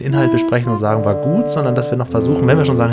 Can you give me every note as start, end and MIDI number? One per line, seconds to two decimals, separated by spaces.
0.12 0.48 64
0.65 0.77 65
0.83 1.94 50
2.04 2.85 41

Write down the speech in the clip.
Inhalt besprechen und sagen, war gut, sondern dass wir noch versuchen, wenn wir schon sagen,